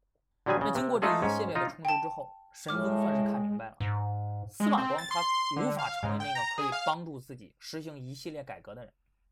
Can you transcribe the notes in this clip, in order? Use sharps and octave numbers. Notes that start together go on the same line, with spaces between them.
D3 F#3 G3 G#4 G#5
C#3
C3
G#3 A3 D#4 F4 G#4 A4
G#2 C#4
D#4 F4
G5 A5
A2 G#3 D6 F6
G#2
G#3
C4
A6
C6
D3
F5
G#2
G5
A#5
G#4
F5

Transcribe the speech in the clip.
那经过这一系列的冲突之后，神宗算是看明白了，司马光他无法成为那个可以帮助自己实行一系列改革的人。